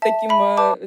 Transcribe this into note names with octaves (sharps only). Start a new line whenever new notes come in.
E5 A5
E5 B5
B4 A5 D6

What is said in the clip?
таким э,